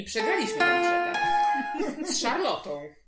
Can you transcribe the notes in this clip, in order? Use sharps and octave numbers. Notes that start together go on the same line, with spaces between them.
A4
F4
G#5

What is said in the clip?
I przegraliśmy ten przetarg. Z Charlottą.